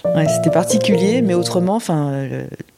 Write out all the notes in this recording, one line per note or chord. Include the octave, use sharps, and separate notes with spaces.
F3 D5
A#2 E5
A#2 D5
A#2 C5
F3 A#4
A#2
A#2